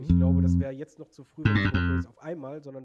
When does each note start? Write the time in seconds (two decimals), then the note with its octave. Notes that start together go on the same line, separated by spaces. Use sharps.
0.09 F2
1.45 G#2
1.55 G2
1.65 F#2
1.74 F2